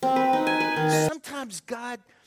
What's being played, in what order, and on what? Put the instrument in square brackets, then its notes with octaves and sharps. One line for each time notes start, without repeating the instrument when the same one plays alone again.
[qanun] C4
B4
D#4
G#5
B4
D#3
D#5